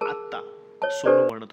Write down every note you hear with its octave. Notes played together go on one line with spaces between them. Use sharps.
G#4 A#4 A5
C#5 A5
D4 G4 A4 B4 C5 D5